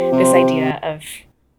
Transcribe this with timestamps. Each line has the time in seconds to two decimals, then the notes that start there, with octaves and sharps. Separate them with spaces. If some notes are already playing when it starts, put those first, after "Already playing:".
Already playing: F3 C4 G4 C5
0.12 C3
0.34 C3